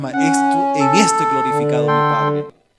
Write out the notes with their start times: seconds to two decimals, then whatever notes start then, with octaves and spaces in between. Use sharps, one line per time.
0.13 C#4 F#5
0.80 A4
1.47 D3
1.88 A4 G5 C6
2.14 D3